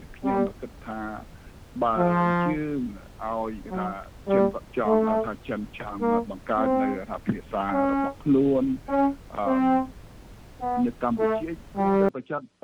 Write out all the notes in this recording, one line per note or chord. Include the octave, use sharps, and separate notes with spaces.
G3
F3
F#3
G3
A3
A#3
C4
C#4
C#4
C4
B3
A3
G3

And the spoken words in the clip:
ខ្ញុំគិតថាបើយើងឲ្យថាចិនគាត់ចង់ថាចិនចង់បង្កើតនៅថាភាសារបស់ខ្លួនអឺនៅកម្ពុជាគួរតែប្រចាំ